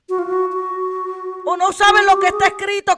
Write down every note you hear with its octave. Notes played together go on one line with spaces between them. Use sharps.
F#4
F4
F#4
F#4
F#4
G4
G#4